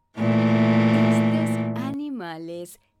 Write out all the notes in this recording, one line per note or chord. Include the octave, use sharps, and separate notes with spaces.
A#2 E3 A3